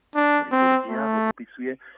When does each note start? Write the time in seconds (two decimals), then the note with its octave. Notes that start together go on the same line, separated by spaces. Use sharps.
0.15 D4
0.51 C4
0.87 A3